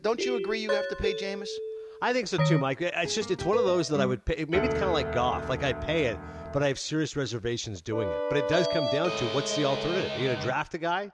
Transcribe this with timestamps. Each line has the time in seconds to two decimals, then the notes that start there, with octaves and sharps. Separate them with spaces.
0.18 F4 G4 E7
0.69 C#5 C6 F#6 A6
1.04 A4
2.38 D#3 C#5 A#6 D7
3.05 G#4
3.21 A#3
3.39 G4
3.53 B4
3.67 D#5
3.95 G3
4.52 E1 D2 A4 C#7 F#7
7.92 D4 B4
8.54 E5
9.05 C#2 A2 G#3 D#5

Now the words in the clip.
Don't you agree? You have to pay Jameis. I think so too, Mike. It's just it's one of those that I would pay. Maybe it's kind of like Goff. Like I pay it, but I have serious reservations doing it. But it does come down to what's the alternative? Are you going to draft a guy?